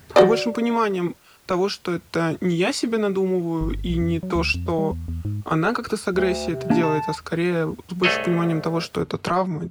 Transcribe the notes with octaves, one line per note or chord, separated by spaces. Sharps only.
F#4 C5 D5
G1
B1
F2
F#3
D2
F2
G3
E2
E2
G#2
D2
C3
A#3 D4
A5
C2 A3 G#4 A4 C#5 D#5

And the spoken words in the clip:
С большим пониманием того, что это не я себе надумываю, и не то, что она как-то с агрессией это делает, а скорее с большим пониманием того, что это травма,